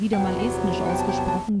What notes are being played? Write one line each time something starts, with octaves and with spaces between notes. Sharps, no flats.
E2 C3 F#3 B3 G5
F#5
F#5
F#5
G5
A5
G5
A5
A5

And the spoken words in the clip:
wieder mal estnisch ausgesprochen,